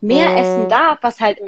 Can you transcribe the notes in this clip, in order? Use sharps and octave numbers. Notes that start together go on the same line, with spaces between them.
F#3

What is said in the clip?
mehr essen darf, was halt mhm.